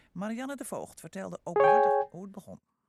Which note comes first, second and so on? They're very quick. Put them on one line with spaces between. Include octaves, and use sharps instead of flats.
G#4 C#5 G5 G#5